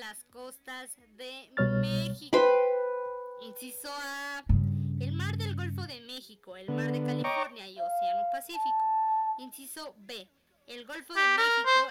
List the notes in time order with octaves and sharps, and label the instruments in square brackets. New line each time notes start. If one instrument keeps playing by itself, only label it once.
[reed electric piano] C2 B2 G3 C#5 F6 A6
[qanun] B4 C5 G5 B5
[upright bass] G2 C#3
[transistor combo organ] D3 B3
C#5 D#5 G5 A#5 C#6 D6
[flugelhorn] F5
A5
[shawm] G4
A#4
C5